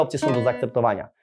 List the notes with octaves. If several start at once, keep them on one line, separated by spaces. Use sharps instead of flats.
D#4
F3
B3